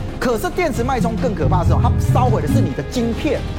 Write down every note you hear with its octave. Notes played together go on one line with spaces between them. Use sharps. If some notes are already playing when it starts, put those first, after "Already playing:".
F3
G#1 D#3
E2 G2 B2
G2 C3
A2 A3 A#3 C#4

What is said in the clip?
可是电磁脉冲更可怕的是，它烧毁的是你的晶片。